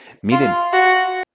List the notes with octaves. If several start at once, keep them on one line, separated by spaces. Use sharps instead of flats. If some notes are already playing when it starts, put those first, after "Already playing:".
F4
F#4